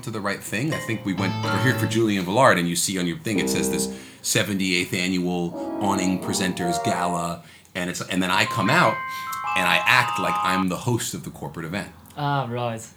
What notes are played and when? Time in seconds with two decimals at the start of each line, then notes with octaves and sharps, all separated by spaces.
0.72 C5 A#6 F#7
1.18 A2 A4
1.43 D#3 C#4 B5 E6 F6
3.35 C2
5.51 B2 E3 A#3 C#4 D#4 E4
6.19 G#2 C3 E3 G3 G#3 A#3
6.60 G4 A#4 C#5 F5
8.46 C6
8.66 G6 A#6 C7 C#7 F#7
9.27 C#6 E6
9.44 G#5 B5 C6 D6 E7
10.02 A#5 B5 D#6 F7 F#7
10.27 G#5 C6 D#6 C#7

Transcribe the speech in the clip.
to the right thing? I think we went. We're here for Julian Velard, and you see on your thing it says this 78th annual awning presenters gala, and it's and then I come out, and I act like I'm the host of the corporate event ah, right,